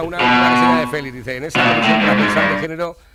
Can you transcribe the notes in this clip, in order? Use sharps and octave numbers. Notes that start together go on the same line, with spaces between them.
B2
B2
A#2
A2
G#2
G#2
G2